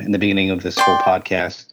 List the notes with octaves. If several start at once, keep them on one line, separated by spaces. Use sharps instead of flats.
D5 G5 C6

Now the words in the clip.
in the beginning of this whole podcast.